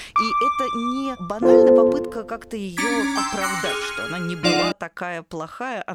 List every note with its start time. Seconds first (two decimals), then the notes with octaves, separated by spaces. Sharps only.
0.16 D6
1.41 B3 F4 A4 C5
2.77 C#4 D4 A#5 D6 G#6 B6
3.16 G5 C6 E6
3.41 C6 D6 F#6 A#6 C#7
3.66 G#4 F6
4.43 F3 D#4 F4 D5 F#5 E7